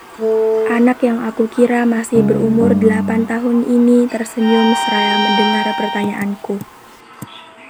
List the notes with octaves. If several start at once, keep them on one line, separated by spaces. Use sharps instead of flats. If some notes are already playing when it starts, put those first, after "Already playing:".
A3
C#2
G2
G5 A#5